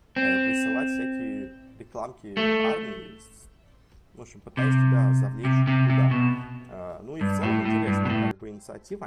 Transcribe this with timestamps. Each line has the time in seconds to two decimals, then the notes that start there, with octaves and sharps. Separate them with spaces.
0.16 C4
2.37 A3
4.57 C3
5.45 C3
5.67 C3
5.90 C3
6.11 B2
7.21 G2
7.43 A2
7.65 A2
7.87 G2
8.05 B2
8.10 A2